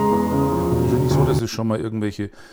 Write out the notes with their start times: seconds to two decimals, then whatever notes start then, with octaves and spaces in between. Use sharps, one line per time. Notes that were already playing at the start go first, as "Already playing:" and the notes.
Already playing: E2 C#3 G#3 A#5 C6
0.11 E2
0.31 C#3
0.52 F3
0.71 E1
0.91 E1
1.11 D2